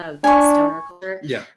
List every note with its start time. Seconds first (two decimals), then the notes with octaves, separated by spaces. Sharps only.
0.24 D4 G#5 C#6